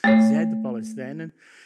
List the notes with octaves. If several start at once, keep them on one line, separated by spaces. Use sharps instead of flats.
A3 C#5